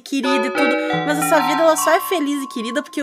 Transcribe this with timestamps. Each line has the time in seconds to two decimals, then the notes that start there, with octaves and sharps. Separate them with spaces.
0.24 F#4 C#5 A5 D#6
0.55 D#4 B4 D5 G#5
0.90 E3 F#5
1.22 D4
1.37 F#5 A5 A#5 C6 E6 G6
1.78 C6 C#6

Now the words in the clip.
querida e tudo, mas a sua vida ela só é feliz e querida porque